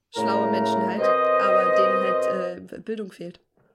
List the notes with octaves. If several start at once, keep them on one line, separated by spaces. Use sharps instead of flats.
A2 C#3 A3 A#4 A#5
B2 C4 A#4 C5 D#5